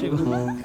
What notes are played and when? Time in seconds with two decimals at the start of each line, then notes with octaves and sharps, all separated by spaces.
0.02 C#3
0.09 D3
0.17 E3
0.25 B2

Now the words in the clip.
这个